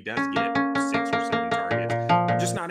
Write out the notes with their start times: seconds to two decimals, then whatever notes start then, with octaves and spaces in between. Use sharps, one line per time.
0.17 C#4
0.36 A#3
0.55 C#4
0.75 C#4
0.94 A#3
1.13 A#3
1.32 A#3
1.51 A#3
1.71 A#2
1.90 A#2
2.09 F3
2.28 A#2